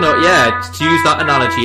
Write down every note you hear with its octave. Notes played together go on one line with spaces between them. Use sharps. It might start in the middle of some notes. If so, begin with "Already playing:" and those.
Already playing: B3
E4
F4
E4
E4